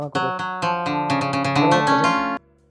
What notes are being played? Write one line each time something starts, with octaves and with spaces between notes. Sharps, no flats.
F#3
F#3
F3
D3
C#3
C#3
C#3
C#3
D3
A3
C#4
F4